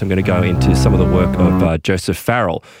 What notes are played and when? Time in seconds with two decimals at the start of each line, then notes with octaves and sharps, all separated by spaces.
0.20 G#2
0.55 C2
0.93 G3
1.35 F#2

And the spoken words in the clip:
I'm going to go into some of the work of uh, Joseph Farrell,